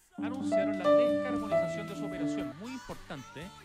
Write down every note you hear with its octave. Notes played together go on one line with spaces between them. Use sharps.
G2
G2
E5
G2
D3 D5
G2
G2
E2 E5
E2
D3
D3